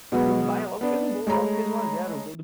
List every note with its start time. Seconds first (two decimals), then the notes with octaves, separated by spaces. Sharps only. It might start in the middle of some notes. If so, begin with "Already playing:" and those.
0.12 B2 F#3 G#3 B3
0.81 B3 D4
1.27 G#3 A3 C#5 A#5 B5